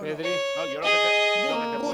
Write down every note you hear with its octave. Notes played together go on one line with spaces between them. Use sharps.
C#5
G#4 D#5
A#3